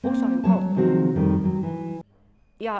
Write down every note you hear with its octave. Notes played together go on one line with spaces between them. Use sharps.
A#3 C4
F#3 C#5 A5
C3 D#3 F3 G#3 C4 F#4
F2 D#3 G3
F#3
E3